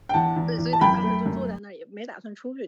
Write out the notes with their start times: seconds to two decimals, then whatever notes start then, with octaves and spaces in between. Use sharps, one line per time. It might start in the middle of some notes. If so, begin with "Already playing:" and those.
0.09 G5
0.13 E2 F#5 A5
0.36 E2
0.58 E2
0.73 A5
0.81 F#2 G5 B5
1.03 A3
1.26 F#2